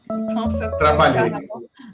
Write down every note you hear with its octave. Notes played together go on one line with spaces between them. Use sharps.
A3 E5
A3 E5
E2 D5
C#5
E2 E5
C#5
E2 D5
E3
E3 E5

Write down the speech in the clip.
Então, você trabalhei.